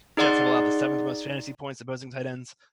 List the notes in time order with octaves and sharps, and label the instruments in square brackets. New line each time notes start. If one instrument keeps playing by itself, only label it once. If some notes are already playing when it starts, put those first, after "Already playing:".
[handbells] D#4 G#4 D5 F#5 C6